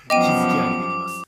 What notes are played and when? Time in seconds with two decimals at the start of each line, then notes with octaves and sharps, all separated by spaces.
0.10 F#2 F3 G3 B3 D#5 G5 D6 D#7